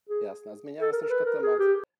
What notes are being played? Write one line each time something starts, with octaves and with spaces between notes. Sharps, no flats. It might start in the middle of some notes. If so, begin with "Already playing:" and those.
G#4
A4
A#4
A#4
B4
A#4
G#4
G4